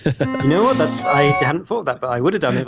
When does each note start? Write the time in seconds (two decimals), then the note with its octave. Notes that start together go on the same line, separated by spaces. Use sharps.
0.22 C4
0.68 A#2 C4
1.02 C#5 F#5